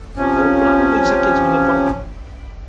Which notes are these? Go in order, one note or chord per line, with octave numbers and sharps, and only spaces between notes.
C3 F3 C#4